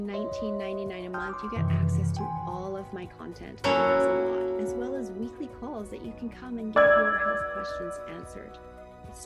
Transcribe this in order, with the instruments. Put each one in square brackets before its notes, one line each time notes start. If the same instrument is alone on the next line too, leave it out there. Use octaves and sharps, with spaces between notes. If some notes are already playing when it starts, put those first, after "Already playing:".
[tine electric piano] C#5 D#5 E5 C6
G5 A5 C6 D#6 F6 G6
C6 D6
F#2 C3 D#3 E3
G5 G#5 C6
[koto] F#3 A#3 C#4 E4 F#4 A4
[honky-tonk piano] D5 E6 G#6